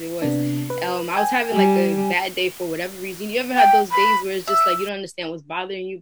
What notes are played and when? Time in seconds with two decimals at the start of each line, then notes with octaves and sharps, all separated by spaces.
0.22 C3 B3 D4
0.70 B4
1.17 G5 G#5
1.52 G3
3.57 G5
3.91 B5
4.48 E5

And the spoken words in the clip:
it was. Um, I was having like a bad day for whatever reason. You ever had those days where it's just like you don't understand what's bothering you,